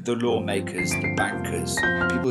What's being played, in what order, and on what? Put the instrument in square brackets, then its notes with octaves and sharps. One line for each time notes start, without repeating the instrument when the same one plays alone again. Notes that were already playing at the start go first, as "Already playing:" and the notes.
[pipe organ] G2 F3 C4
[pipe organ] G2 D3 F3 C4 [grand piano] C7
[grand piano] D7
C7
G6
[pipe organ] F2 C3 G3 A#3 F4
[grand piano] A#6
[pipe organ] F2 F3 C4 F4 C5 [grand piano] G6
[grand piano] F6